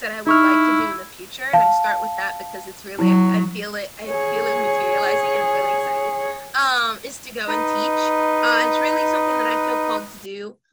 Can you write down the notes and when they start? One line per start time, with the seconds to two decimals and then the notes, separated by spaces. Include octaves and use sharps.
0.27 D#4 E4 C#6 F6
1.53 F5 A5
2.99 F#3 E4
4.07 G#4 C#5
7.48 D#4 B4 D#5